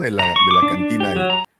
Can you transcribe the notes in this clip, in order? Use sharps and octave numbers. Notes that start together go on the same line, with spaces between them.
A#5
C#6
D6
D4
D4
G4
F#3
A#5